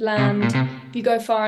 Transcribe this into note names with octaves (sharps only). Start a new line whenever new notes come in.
C3
A#2
C3